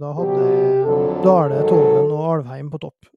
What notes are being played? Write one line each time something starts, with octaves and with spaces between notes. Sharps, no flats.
B2 F#3 G4
F2 D3 F#3 A4
G#2 D#3 F#3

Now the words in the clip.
Da hadde jeg Dale, Toven og Alvheim på topp.